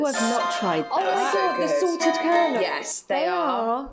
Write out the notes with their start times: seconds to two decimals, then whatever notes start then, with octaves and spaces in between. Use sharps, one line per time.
0.14 C5 D#5 F5 A5
0.39 F5 C6 D#6
1.01 D#5 F#5
1.26 C5 D5
2.00 E4 F#4 D#5 G#5
2.32 D#4 A4 A#5